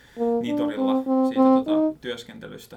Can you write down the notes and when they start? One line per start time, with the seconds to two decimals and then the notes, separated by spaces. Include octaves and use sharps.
0.18 A#3
0.47 D4
0.77 C4
1.07 C4
1.36 C4
1.66 D#4